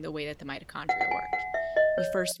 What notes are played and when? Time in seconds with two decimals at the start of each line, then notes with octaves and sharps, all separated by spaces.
0.89 F#5
1.01 F#5
1.11 G#5
1.33 F#5
1.54 E5
1.76 D#5
1.98 C#5